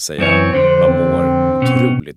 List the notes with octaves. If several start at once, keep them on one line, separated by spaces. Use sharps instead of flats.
F#2 E3 C4 C#5
F2 D3 C5
C4
B2 C#4